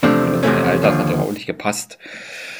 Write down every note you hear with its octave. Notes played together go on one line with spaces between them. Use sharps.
E2 C3 F3 A3 C4 D4
E2 C3 F3 A3 C4 C#4
D#2 D3 F3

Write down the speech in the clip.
so das mit dem Alter, das hat ja auch nicht gepasst.